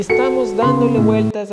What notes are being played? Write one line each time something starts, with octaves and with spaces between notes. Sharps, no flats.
F#4 A4 C#7
C#3 B3 C6
A2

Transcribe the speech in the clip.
estamos dándole vueltas